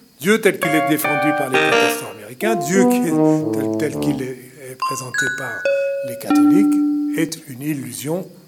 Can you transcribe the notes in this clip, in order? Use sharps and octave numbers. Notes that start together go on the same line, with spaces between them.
C#5 F5
D5 F#5 G5
D#3 G4
A#3 D4 B4 D5
F4
B3
D#3
A2
D2
C6
F#6 G#6
C#5
D4